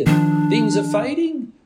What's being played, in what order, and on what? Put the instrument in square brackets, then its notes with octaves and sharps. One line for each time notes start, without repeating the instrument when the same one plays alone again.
[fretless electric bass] D#3 F3 [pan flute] D4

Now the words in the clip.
and things are fading.